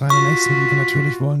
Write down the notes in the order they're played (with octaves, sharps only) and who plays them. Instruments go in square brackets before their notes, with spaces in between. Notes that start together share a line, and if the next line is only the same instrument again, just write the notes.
[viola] F4 F#4 [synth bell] C#6 [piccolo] B6